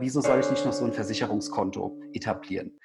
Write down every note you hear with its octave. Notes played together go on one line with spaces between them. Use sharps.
D3 C#4 C5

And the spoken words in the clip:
Wieso soll ich nicht noch so ein Versicherungskonto etablieren?